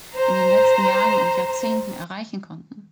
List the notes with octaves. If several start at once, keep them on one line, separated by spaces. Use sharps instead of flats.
C5 A#5